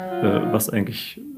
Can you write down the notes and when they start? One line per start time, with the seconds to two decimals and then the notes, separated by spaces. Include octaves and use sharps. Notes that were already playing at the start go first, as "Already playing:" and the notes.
Already playing: F#3
0.09 F4
0.24 D#4
0.39 F4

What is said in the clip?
äh, was eigentlich